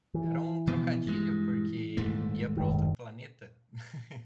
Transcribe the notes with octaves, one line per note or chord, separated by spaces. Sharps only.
E3
B2 F3 B3
G2 G#3
D#1 G#2 A3
F#1 D#3